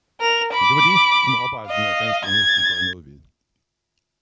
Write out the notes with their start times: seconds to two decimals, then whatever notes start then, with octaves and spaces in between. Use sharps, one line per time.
0.21 A#4 F7
0.53 B5 D6
1.67 D#5 F5
2.25 G#6 A6